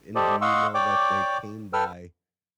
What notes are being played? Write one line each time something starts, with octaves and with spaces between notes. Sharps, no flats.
G4 A4 C5 D5 D#5
D#5 F5 F#5 C6 C#6 E6
C#5 D5 G5 D6
A4 B4 G5 E6 F6